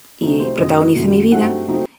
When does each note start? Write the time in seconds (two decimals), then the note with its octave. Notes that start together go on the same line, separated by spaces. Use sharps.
0.21 C2 C3 F#3 A3 D#4
0.40 C5
0.57 F#2 D#3 F#3 A3 D#5
0.95 F#2 D#3 F#3 A3
1.31 G2 F#3 A3 C4 D#4 F#5
1.68 F#3 A3 C4 D#4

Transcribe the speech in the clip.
y protagonice mi vida